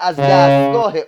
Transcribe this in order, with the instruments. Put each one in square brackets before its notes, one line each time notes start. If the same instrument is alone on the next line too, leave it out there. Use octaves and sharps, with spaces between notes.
[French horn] C#3